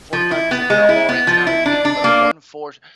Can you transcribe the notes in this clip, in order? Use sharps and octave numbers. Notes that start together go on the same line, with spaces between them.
F3
E4
B3
G#3
E4
B3
F3
E4
D4
D4
A#3